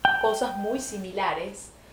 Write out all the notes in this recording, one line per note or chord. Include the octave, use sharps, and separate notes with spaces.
G5